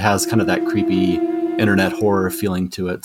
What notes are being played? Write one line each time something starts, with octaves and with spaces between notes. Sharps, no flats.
E4 F4